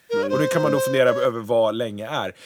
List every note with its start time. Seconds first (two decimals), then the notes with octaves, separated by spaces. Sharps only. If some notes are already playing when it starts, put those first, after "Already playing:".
0.10 A#4
0.23 C#5
0.29 C5
1.05 C#5